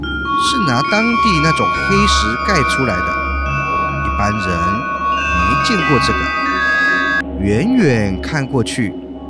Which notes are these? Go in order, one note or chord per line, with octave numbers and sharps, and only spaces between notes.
F6
C#6
F6
C#6
C#7
F6 D7
C#6
F6
C#6
F#6 C#7
D#6
F#6
D#6
F#6 D7
D#6
F#6
D#6
F#6 E7
C#6
F#6
C#6
F#6 E7
C#6
F#6
C#6
F7
G6 E7
D#6 D#7
G6 C#7
D#6 B6
G6
D#6
G6 A6
G#6
D#6 G#6
G#6
G6 A6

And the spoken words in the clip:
是拿当地那种黑石盖出来的，一般人没见过这个。远远看过去，